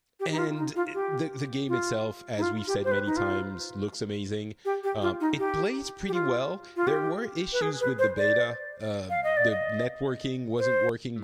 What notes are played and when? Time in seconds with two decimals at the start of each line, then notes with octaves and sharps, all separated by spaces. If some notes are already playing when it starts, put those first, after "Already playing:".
0.20 G4
0.31 D#4
0.38 F4
0.57 D#4
0.76 F4
0.94 G4
1.68 F4
2.37 D#4
2.42 F4
2.67 G4
2.84 C5
2.91 B4
3.06 D#4
3.17 F4
4.65 G4
4.83 G4
5.02 F4
5.20 D#4
5.39 G4
6.08 G4
6.13 F4
6.76 F4
6.87 G4
7.53 B4
7.61 G#4
7.80 B4
7.99 C5
8.17 D5
9.10 F5
9.24 D#5
9.37 D5
9.50 D#5
10.58 C5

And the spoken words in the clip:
and the the game itself, as we've said many times, looks amazing. Uh, it plays pretty well. There were issues with the beta. Uh, the networking wasn't working mm-hmm.